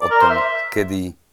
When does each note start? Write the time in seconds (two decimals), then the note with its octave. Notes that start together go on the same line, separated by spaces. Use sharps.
0.01 D5
0.11 A#4
0.20 C5
0.30 E5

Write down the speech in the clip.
o tom, kedy